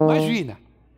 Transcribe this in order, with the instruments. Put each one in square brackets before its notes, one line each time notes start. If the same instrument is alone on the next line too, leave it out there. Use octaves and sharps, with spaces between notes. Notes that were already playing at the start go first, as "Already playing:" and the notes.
Already playing: [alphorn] D#3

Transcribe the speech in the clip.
Imagina,